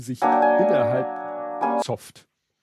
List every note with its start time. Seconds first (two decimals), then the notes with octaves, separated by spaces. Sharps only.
0.22 F#3 A#3 D4 G#5
0.32 G5
0.42 G#5
1.61 G3 A#3 C#4 G#5